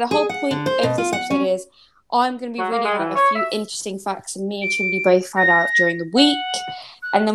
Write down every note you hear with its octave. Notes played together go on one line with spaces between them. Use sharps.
G#4
F#5
D3
C5
B2
F4
F#5
C#4
F#3
A#3
G#3
E3
C#5
E5
D7
A#6
F#5
F#6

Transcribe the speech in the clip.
the whole point of this episode is I'm going to be reading out a few interesting facts, and me and Chimdy both found out during the week, and then